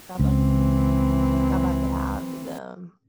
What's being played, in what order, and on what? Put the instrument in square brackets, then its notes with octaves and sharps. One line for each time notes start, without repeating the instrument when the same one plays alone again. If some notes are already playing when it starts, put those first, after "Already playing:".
[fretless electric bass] C#2 [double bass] E3 C4